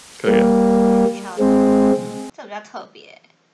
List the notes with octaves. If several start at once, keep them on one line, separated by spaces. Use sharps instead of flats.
G3 A#3
G#3 C4